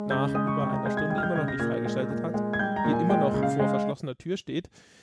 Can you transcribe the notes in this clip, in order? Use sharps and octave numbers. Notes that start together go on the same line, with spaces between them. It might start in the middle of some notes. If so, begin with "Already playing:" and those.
Already playing: G#3
C#3 G6
G#3 D#6
C#6
C3 C#6
A#5
G#3 G6
G#6
G3 G#6
F6
G6
C#3 G#6
A#6
A#2 G#6
G#3
A#2
G#3
G#6
G3 G6
A#5
A#2
G#5
G#3 G5
C#3
F5
G#3